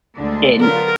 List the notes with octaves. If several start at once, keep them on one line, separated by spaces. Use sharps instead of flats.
D2 D3 G#3 D4
D3 F#3 B3 F4 A#4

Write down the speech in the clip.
in